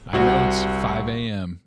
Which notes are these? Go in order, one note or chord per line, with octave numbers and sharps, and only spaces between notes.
C2 C4 F#4